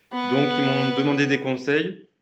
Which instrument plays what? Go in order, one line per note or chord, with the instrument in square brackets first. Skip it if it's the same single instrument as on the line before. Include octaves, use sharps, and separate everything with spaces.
[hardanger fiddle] B3 B4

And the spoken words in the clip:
Donc, ils m'ont demandé des conseils.